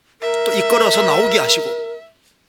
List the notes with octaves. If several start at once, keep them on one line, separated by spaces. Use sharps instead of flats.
A#4 E5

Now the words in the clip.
또 이끌어서 나오게 하시고